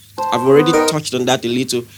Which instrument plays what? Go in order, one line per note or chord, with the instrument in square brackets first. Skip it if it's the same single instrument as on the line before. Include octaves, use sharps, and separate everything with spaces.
[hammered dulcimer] C5 [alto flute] A5
[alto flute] B3
[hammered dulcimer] D#4 [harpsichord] G4 A#4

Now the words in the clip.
I've already touched on that a little.